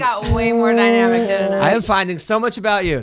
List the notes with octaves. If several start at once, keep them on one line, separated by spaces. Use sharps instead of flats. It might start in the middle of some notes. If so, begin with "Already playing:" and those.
A#3
G3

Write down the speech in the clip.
I just got way more dynamic, didn't I? I am finding so much about you.